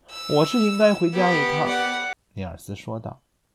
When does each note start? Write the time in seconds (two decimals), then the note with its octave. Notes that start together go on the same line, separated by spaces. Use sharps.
0.11 E6
1.13 B3 G4
1.68 D5 F#5